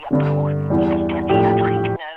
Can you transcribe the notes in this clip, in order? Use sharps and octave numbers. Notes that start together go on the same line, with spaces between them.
G1 G2 D3
E2 E3 G3
A#1 A2 F3 G4